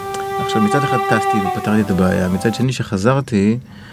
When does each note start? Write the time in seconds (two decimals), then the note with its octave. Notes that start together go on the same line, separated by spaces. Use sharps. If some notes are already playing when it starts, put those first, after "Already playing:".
Already playing: G4
1.45 F#4
1.55 F#4
1.67 E4
1.78 D4
1.89 B3
2.01 C4
2.13 D4
2.23 E4
2.34 C4